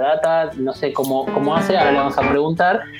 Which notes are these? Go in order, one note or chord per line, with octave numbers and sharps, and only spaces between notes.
G#3
G3
A#1 G#4 B4 C#5 C#7
C#6
D#1 E2 C#4 G#4 D6 D7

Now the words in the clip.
data, no sé cómo, cómo hace, ahora le vamos a preguntar,